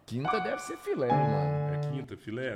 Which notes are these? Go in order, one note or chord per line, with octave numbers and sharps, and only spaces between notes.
F#5 D6
D3 G#5